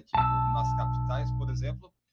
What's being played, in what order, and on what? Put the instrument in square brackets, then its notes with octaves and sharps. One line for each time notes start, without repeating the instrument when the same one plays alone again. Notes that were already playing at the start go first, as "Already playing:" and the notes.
[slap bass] B1 [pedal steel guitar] A5 E6